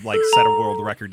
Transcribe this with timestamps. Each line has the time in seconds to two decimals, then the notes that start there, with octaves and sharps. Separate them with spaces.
0.14 A4
0.33 A#5